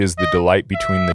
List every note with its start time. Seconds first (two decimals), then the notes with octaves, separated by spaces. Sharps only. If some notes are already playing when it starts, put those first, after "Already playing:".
0.18 D#5
0.74 E5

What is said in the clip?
is the delight between the